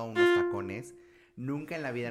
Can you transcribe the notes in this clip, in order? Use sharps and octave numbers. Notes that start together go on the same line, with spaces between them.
F4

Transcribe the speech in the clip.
a unos tacones. Nunca en la vida